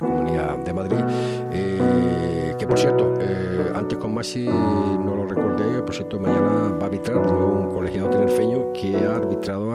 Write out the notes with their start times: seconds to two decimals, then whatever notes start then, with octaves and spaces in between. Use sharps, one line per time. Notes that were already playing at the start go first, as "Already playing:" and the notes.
0.01 E3 B3 F#4
0.91 B2 A3 F#4 A4
1.80 B2 B3 F#4 B4
2.69 B2 F#3 B3 E4 B4
3.58 F#3 D4 A4
4.47 F#2 F#3 D4
5.36 E3 B3 D4 A4
6.26 E3 B3 D4 B4
7.14 F#2 F#3 D4 B4
8.04 F#3 B3 F#4 B4
8.93 F#3 A3 E4 B4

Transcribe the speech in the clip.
comunidad de Madrid, eh, que por cierto, antes con Masi no lo recordé, por cierto, mañana va a arbitrar de nuevo un colegiado tinerfeño que ha arbitrado